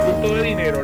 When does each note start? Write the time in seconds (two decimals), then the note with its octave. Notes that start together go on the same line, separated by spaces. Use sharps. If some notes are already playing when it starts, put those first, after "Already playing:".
Already playing: D#2 D#5
0.12 D#3